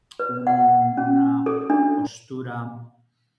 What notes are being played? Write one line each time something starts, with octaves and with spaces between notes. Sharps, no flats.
B4
F#5
C#4
A4
D4